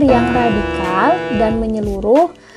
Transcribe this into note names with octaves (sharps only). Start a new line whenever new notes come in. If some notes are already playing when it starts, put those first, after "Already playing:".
D2 A#2 E3 E5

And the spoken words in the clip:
yang radikal dan menyeluruh